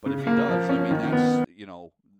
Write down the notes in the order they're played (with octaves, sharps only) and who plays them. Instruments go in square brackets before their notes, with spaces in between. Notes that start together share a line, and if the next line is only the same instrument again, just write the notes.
[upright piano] C#3
A#3
F3
C#4
D#3
B3